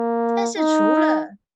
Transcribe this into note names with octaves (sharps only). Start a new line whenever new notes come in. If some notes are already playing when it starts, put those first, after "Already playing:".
Already playing: A#3
D#4